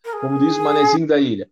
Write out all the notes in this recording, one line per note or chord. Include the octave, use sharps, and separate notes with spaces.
A#4
G#4